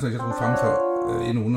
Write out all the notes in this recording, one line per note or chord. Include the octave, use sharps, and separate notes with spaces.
C4
D4
F#4
C#5
F4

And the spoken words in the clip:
som jeg ikke har trukket fram før, øh, i noen